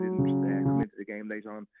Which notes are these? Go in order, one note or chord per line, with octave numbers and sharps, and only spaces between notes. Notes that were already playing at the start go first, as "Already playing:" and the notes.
Already playing: F#3
C#3
C#3